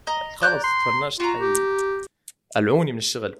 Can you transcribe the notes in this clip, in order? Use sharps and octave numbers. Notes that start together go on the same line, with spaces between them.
D#5 A#5
D5 A#5 F#6 G6
C6
F4 F#4 A#5
G4